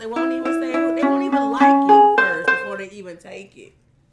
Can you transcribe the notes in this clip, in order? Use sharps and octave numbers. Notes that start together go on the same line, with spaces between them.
E4
E4
E4
C#4
C#4
C#4
G#4
C5
C5